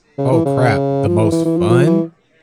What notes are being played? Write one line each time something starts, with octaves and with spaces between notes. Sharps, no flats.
C#3
E3
C#3
F3
E3
E3
E3
F3
F3
E3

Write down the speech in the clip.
oh crap, the most fun.